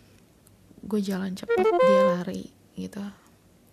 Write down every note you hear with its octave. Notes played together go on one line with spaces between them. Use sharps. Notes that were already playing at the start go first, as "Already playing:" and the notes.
A#4
F#4
A4
F4
C5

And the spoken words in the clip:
Gue jalan cepat dia lari gitu.